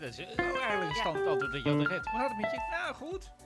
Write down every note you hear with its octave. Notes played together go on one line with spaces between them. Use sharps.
F4
C5
G#4
B5
G4
F6
D3
F6
A5
E5
A5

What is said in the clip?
Dat is oh, eigenlijk een Ja. standaard antwoord dat je altijd geeft. Hoe gaat het met je? Nou, goed.